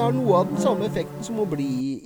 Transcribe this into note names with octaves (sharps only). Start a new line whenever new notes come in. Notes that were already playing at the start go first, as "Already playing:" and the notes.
Already playing: C#3 F3
D3 F#3
F3 G#3
D3 F#3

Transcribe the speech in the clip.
har noe av den samme effekten som å bli